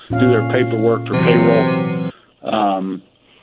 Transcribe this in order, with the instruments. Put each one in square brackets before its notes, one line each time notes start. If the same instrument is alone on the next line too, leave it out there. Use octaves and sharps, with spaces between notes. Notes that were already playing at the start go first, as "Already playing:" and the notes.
[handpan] A#2 C#4 F5
[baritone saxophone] C3 [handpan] E3 F#3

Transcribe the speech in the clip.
do their paperwork for payroll. Um,